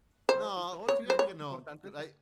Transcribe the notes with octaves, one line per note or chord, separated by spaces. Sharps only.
C5
C#5
C5
C#5